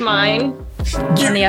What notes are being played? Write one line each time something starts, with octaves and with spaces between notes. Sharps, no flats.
F#2 D#3 G3
C3 D#3 G#3 C#4 E4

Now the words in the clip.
mine. You- on the